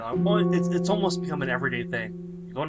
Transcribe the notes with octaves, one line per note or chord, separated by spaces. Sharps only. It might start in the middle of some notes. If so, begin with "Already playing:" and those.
F3 F#4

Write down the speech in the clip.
uh, oh, it's it's almost become an everyday thing. You going